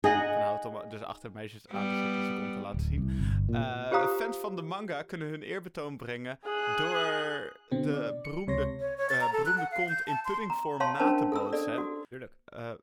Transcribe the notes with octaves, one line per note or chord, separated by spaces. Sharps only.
D#4 G#4 D#5 F#5
G3 B3
D1
C2
G1
A#2
F4 G4 C5 F5 A#5 D#6
G#4 F#6
B2 D3 C4
D5
C#7
C#2 C3 C#5 C6 A#6
C#5
C#5
A6
A#5
A4
F#6
F#5
F5
G6
A5
C6
A#5
C#5 F5 A5 C6
C#4 D4 A#4 C5 A5
A4 E6
A4 D5
F#4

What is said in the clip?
van houdt om dus achter meisjes aan te zitten en ze kont te laten zien. Eh, fans van de manga kunnen hun eerbetoon brengen door de beroemde, beroemde kont in puddingvorm na te bootsen. Tuurlijk.